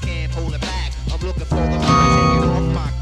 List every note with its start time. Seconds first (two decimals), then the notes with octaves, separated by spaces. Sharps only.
1.52 D#2
1.87 C3 E3 D#5 C#6 D#6